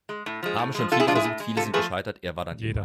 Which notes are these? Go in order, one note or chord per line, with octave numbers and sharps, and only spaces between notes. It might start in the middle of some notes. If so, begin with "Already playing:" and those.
G#3
A2
F3 G#3
A2
F3 G#3
C3 F4 A4
E4 G#4
F3 G#3 D4 F4
E4 G#4
A2
G#3
C3 F4 A4
F3 A3 G#4 B4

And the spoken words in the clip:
Haben schon viele versucht, viele sind gescheitert, er war dann eben Jeder.